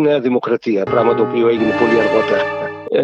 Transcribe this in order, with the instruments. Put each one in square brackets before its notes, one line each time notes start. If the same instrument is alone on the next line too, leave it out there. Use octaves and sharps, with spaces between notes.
[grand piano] B2 G#4
[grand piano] G2 D#3 [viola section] G#4 D5 A5